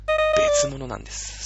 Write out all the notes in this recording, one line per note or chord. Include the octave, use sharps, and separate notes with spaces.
D#5
D#5
D#5
D5